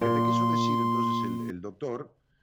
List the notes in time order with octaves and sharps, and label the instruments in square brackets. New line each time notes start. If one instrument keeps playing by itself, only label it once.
[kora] A#2 [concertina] C6